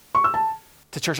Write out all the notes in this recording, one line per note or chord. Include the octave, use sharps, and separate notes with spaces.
C#6
E6
A5